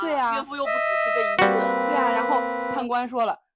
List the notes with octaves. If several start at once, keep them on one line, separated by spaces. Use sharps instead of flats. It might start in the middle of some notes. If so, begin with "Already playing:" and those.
D#5 E5
G3 A#3 C4 F#4 B4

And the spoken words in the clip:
对啊，孕妇又不只吃这一次。对啊，然后判官说了。